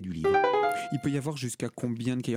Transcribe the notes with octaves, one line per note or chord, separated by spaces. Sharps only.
G4
G5
B4
G#4
F5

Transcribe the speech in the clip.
du livre. Il peut y avoir jusqu'à combien de cahiers?